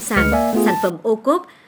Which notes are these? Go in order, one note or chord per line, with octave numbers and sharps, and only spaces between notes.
D2 G#3 B4 F6 C#7
A#3 D5 E5 G#5
A3 B3 F4 G#4
A5